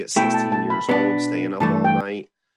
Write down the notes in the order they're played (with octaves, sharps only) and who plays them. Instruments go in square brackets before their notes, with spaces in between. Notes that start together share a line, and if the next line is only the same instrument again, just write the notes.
[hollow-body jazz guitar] B2 A3 E4 [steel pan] G5
[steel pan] A5
A5
B5
[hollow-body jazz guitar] B2 B3 D4
[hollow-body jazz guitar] G2 E3 A3 [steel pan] A5
[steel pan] G5